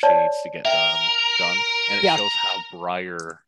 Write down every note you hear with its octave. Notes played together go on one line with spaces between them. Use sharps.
C#5 D5 A5
A#4 E5 G5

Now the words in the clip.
she needs to get done done. And it Yeah. shows how Briar